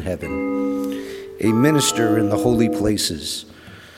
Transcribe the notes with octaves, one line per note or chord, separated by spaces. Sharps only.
G#3 C#4 G4 B4 B5 D#6
G4 A4
E4 G#4 A5 C#6 D6 E6
D#4 B4 D#5 F5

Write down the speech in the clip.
heaven, a minister in the holy places,